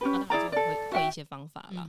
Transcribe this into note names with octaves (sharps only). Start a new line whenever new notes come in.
C#4 G4 B4
E4 G#4 D5 A#5
A4 D5
F#4 E5 F#5 G5